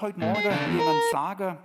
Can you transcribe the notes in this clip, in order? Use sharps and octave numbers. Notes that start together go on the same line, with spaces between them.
A2
G#4
C#3 D4
E2
A#4